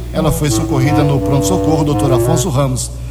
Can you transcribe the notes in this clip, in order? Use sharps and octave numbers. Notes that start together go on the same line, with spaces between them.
F#3
E3
A2
A2
G#2
G2
G2
G#2
A#2
B2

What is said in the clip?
ela foi socorrida no pronto-socorro doutor Afonso Ramos.